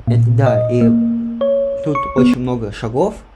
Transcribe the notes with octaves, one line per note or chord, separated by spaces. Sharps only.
A#2
D#5
A#3
C#5
C#6
B3